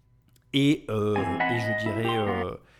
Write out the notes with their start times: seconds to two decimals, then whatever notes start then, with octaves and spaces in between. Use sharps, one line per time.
1.16 E3 C4 G#5
1.40 D#5 F#5 G#5 A5 B5
1.55 D#5
1.86 E4
2.05 G4 C6
2.27 A#3 B3 F5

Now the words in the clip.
et, euh, et je dirais euh,